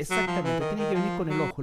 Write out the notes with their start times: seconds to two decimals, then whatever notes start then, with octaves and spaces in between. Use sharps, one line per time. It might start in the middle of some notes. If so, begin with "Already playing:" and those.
0.10 F#3
0.27 F3
0.44 E3
0.60 D#3
0.78 D#3
0.94 F3
1.28 F#3